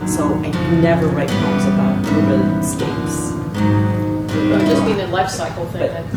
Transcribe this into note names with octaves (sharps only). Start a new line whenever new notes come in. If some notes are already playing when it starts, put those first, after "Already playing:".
Already playing: D#2 D3 F#3
F2 C#3 F3
G2 E3 G3 B3 C#4
G#2 E3 G3
D#2 D3 F3
G#2 D#3 F#3
G2 D#3 G3 C4 D4
E4
C#4 D#4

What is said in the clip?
So I never write poems about urban scapes. Urban just being a life cycle thing,